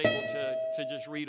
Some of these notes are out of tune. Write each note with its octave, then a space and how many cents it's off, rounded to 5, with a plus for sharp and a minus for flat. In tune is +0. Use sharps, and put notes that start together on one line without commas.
E5 -40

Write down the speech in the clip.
able to, to just read